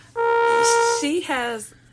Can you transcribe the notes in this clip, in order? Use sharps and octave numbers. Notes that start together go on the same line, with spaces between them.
A#4